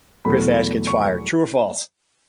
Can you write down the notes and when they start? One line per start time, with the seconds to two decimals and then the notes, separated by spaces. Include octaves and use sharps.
0.25 E2 B2 F#3 A3 B5
0.87 C#6